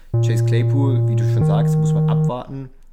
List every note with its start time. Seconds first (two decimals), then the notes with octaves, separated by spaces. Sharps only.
0.14 A#2
1.41 D#3